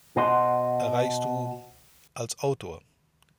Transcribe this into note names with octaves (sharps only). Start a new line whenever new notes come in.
B2 F#4 C5 D#5 F#5 C6